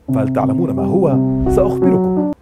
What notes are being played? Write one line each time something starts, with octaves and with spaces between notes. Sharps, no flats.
C3
C3
G3
C3
F#4
F#3
D4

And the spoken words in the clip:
فهل تعلمون ما هو؟ سأخبركم.